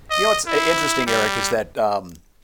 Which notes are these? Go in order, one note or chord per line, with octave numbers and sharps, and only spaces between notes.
D#5
E4
G3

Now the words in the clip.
You know what's interesting, Eric, is that um,